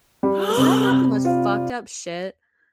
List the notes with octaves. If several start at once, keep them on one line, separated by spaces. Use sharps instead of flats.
G3
C3
C3
F4